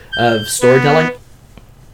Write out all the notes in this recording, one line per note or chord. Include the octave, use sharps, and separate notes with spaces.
G6
B3